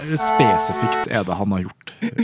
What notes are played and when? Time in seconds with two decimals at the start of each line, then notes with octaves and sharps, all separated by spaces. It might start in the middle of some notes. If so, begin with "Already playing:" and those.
0.18 A3 F#5
0.71 A3 F#4